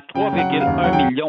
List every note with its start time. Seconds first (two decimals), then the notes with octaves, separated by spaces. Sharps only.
0.15 C#3 G5
0.33 F#3
0.38 F#5
0.50 C#3
0.60 F5
0.67 D#2
0.84 F#3 F#5
0.93 G5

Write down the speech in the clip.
3,1 millions.